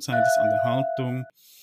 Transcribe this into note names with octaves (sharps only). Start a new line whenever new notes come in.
E5 F5 F#6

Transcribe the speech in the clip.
Sei das an der Haltung,